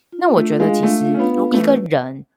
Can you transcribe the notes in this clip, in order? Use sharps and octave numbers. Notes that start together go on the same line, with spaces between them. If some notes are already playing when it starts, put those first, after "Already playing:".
F4
A3 D4
G#3 F5
A3 D4
F4
C#4
B3
B4
A3 C#4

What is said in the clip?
那我觉得其实一个人。